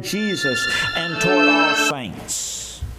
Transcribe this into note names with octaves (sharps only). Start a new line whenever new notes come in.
F6 A6
A3 D4 A4 E6 G6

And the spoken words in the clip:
Jesus and toward all saints.